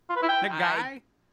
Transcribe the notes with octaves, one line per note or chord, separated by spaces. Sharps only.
F4
B4
E4
G5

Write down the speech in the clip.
that I- guy